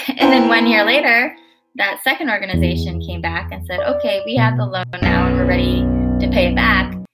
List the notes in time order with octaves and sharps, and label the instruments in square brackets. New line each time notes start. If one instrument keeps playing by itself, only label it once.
[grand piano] B3 E4 C5 G5 G#5 A#5
[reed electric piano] E2
D5
B2
[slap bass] B1 F#2